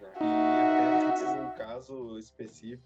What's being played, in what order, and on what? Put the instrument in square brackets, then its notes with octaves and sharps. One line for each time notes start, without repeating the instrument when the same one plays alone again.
[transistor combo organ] D#4 [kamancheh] F#4 E5